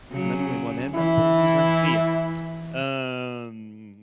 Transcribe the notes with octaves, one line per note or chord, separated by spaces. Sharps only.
C#3 F#3
E3 E4